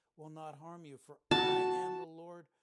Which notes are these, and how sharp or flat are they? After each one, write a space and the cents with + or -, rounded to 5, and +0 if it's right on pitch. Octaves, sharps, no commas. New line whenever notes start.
F#4 +0 A5 +0